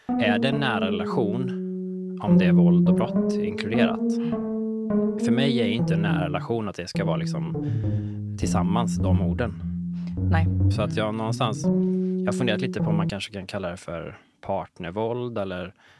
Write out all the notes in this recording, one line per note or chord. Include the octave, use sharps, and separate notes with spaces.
B3
A#3
A3
G#3
F#3
F3
F#3
F3
F#3
G3
G#3
A3
A#3
A3
A#3
A3
G#3
A3
A#3
E3
D3
E3
D3
A2
G#2
F2
F#2
F2
E2
F2
F#2
F#2
G2
C3
A#2
B2
C#3
D#3
F#3
E3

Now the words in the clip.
är det en nära relation om det är våld och brott inkluderat? Mm. För mig är inte en nära relation att det ska vara liksom tillsammans, de mm. orden. Nej. Så att jag mm. någonstans, jag har funderat lite på om man kanske kan kalla det för partnervåld eller